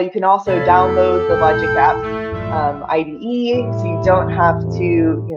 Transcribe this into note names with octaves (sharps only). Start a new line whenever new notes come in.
C3 A3 A4 C#5 D5 F5 B5
F2 B3 E4 G4
E1 A#1 G#2 G5
A3
A1 F#2 G3 F4 E5
A2 G3 E4
E2
F2